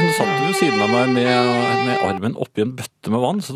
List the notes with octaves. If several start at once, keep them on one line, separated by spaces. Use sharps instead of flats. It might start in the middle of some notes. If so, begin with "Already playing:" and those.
Already playing: A4
G4
F#4
G4